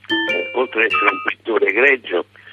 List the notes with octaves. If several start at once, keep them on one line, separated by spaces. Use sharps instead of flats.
E4 A6 G7
C5 D7 F7
D#6 E6 D7 E7 F7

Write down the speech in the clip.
eh, oltre ad essere un pittore egregio,